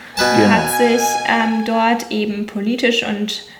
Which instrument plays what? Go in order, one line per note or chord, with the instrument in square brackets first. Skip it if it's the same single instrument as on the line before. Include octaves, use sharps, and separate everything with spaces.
[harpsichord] B2 B4 A5 [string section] G#5